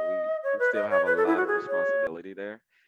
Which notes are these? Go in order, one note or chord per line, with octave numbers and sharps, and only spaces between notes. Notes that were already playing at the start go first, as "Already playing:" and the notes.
Already playing: D#5
C#5
B4
D#5
C#5
B4
A4
E4
F#4
G#4
C#5